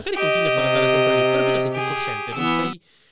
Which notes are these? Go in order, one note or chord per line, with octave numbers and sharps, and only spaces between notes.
G4 D#5
C3
G4 G#4
E3 B3 E6